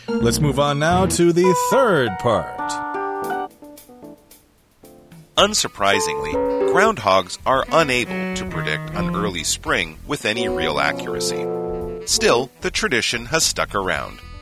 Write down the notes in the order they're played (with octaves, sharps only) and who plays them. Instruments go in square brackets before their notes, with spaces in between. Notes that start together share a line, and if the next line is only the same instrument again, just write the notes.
[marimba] A3 A#3 A#4 [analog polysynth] F6
[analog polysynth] B1
C#6
E2 A#2 E3
[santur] B4
A#4
F#5
D4
G4
F#5
[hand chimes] A4 A5 C6
C#4 G#4 B4 C#5 A#5
G4 G#4
[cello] B3
F#3
D#3
F3
[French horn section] B3 F#4 [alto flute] C#5
[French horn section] B2 F3 [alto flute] C#4
[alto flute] A4
[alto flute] A3 [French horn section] A#3 F#4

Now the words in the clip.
Let's move on now to the third part. Unsurprisingly, groundhogs are unable to predict an early spring with any real accuracy. Still, the tradition has stuck around